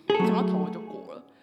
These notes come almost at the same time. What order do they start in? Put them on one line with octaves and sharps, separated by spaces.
G#4 A4 F#3 A3